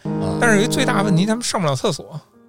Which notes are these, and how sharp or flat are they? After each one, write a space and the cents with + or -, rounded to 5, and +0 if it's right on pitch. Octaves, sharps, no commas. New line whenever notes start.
D#3 +0 G#3 +0